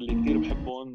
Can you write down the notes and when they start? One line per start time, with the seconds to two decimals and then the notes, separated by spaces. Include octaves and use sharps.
0.09 A#3
0.27 D#4
0.50 C#4